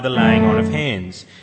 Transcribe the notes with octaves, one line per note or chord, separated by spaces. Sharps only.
F#2 D#3 A3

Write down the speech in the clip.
the laying on of hands.